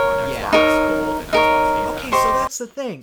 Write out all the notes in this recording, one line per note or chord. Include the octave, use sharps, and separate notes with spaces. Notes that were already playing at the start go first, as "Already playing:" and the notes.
Already playing: A#4 C#5
D#4 A#4 C#5
D#4 A#4 C#5
G4 C5 D#5 C#6